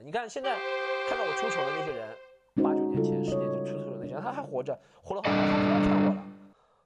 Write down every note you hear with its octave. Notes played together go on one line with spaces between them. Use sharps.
G4 C5
G#3 C#4 D#4 F#4 C5
C#3 G3 D4 F4 A4
C#5 D#5
D4
G3 D4 A4 D5 D#5